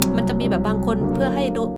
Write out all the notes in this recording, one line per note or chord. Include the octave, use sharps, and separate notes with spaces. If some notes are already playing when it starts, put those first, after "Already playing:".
Already playing: C2 C3 F#3
C2 C3 F#3
D3 F#3 A#3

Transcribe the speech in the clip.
มันจะมีแบบบางคนเพื่อให้โด